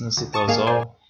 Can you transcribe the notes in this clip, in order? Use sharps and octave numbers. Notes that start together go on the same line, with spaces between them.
D2
A5 C#6 D#6
G#2 D#3 A#3 G#4 F5
C5 D5 G#5